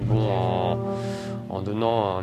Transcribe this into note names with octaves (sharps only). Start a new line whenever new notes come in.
A#2 G3